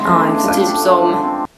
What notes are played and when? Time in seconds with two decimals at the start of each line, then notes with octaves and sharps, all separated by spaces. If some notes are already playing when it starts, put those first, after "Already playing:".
Already playing: C#3 E3 G#3 B3
0.10 A3
0.26 D4
0.42 F3
0.59 G4
0.75 A3
0.91 D4
1.07 G#3
1.23 C4